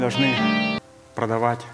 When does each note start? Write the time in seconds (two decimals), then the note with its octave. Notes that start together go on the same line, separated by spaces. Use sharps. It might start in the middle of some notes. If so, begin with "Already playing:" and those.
Already playing: D2 C3 G3
0.14 D#4
0.36 G2 D#3 A3 G4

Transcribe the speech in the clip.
должны продавать